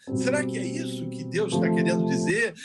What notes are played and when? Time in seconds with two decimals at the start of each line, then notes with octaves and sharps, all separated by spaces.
0.07 B2 G3 C4
1.52 C3 F3 A3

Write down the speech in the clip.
Será que é isso que Deus está querendo dizer?